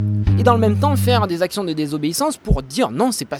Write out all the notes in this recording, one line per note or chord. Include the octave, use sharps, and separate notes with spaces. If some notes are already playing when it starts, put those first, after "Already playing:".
Already playing: G#2
G2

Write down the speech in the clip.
Et dans le même temps faire des actions de désobéissance pour dire non c'est pas